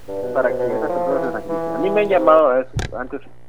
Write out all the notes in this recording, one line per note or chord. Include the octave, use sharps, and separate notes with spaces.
G2
B2
C3
B2
B2
A2
F3
E3
E3
C3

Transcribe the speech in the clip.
para que esa persona se tranquilice. A mí me han llamado a veces antes